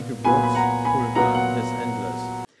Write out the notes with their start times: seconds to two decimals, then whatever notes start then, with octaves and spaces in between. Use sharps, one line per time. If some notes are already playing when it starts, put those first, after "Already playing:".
Already playing: A#2 B3
0.25 A#2 F#3 B3 G#5 B5
0.43 B5
0.55 F#5 A#5
0.85 G#5 B5
1.15 A#2 F#3 B3 F#5 A#5
1.35 F#5